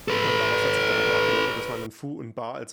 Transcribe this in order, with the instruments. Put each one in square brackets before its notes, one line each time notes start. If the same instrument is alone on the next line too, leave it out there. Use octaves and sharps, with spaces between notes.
[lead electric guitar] A4 B4